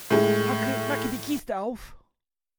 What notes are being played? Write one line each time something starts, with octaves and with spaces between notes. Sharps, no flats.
A2 G#3